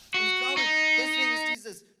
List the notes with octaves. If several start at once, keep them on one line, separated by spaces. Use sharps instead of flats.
F#4
D#4